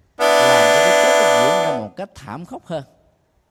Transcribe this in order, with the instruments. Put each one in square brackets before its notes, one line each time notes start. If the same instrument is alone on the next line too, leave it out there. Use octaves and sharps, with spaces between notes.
[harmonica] B3 D4 E4